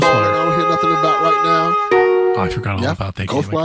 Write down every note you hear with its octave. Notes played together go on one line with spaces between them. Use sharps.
G#4 C5
F#4 A#4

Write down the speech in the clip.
Fallen. I don't hear nothing about right now. Oh, I forgot all Yeah, about that Ghostwire.